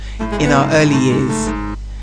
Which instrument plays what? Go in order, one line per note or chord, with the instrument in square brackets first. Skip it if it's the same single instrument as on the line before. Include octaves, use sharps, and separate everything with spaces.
[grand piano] A2 [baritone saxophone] A3
[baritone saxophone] G#3
[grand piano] F#2
[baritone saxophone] B3
[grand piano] G#2
[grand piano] G#2 [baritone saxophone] A3
[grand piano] G#2 [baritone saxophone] G#3
[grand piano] G#2 [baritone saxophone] A3
[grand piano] G#2